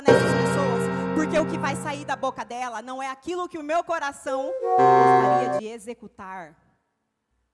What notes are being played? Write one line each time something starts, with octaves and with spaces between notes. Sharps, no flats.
F#1 C3 A#4 G6
C5
F#4 A#4
C3
D5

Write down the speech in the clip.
nessas pessoas, porque o que vai sair da boca dela não é aquilo que o meu coração gostaria de executar.